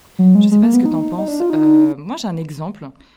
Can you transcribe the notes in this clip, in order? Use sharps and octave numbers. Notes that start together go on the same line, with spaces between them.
F#3
G#3
G#3
A#3
B3
D#4
D#4
D4
F4
D#4